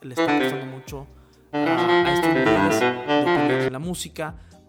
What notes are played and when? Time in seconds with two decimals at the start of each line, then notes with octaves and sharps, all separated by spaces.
0.17 E3
0.28 D3
0.40 C3
1.54 D3
1.66 E3
1.77 F3
1.88 F3
2.06 F3
2.22 E3
2.35 C3
2.46 A2
2.56 G2
2.69 A2
2.81 B2
3.08 D3
3.26 F3
3.37 D3
3.49 C3